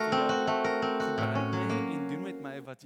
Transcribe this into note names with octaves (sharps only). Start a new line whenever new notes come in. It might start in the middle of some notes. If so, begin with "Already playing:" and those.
Already playing: A3 F#4 A#4
C4
F#4
A3
A#4
C4
F#4
A2
C#4
F#3
A#3